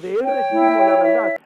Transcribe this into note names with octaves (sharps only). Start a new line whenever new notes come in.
C#5 G5
E4
C#5
E4 E5